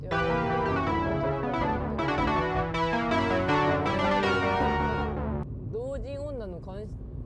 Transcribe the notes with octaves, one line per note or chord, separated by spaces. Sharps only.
E3 G4 B4
A#3
E3
F#2 G4
F#4
D2 E4
C#3
C#3
B3
E4
D2 D4
D2
C#3 E4
D4 F#4
D2 E4
D4 F#4
E3
E3
E3 E4
A#3
F#2 E4
F#3
D3 D4 F#4
F#2
G3 E4
D4
G3
D4
F#2 F#4 A#4
G3
D2
D2
D2
D2